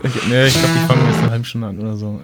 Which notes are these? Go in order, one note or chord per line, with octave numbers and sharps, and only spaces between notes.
E3
D2 A#4
E2 A3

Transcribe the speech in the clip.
Ich, ne, ich glaube, die fangen erst in einer halben Stunde an oder so.